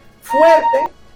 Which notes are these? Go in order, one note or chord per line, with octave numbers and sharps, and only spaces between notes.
A#5